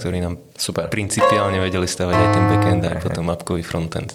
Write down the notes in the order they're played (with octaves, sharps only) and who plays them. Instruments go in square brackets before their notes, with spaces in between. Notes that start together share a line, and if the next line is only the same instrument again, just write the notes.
[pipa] A#3 C5 C#5
[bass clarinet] G#2 [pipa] A3 C5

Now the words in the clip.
ktorí nám Super. principiálne vedeli stavať aj ten backend a aj potom appkový frontend.